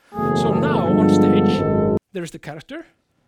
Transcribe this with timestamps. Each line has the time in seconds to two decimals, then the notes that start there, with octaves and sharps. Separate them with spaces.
0.14 F#1 E2 B2 F#3 A3 G#4
0.50 A4
0.84 G2 D3 F3 G#3 B3
1.53 G#1 F#2 D#3 G#3